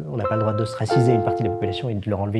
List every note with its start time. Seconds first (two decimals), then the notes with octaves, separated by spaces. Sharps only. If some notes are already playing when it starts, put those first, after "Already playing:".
0.24 C5 E6
0.89 F4 A4 F5 G5